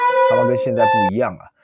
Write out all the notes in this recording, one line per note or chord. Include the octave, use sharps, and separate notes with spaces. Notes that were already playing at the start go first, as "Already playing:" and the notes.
Already playing: B4
C5
A5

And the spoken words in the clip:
他妈跟现在不一样啊。